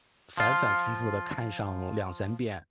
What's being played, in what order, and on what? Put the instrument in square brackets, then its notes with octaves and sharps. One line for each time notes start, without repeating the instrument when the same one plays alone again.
[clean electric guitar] F3 F4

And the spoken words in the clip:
反反复复的看上两三遍。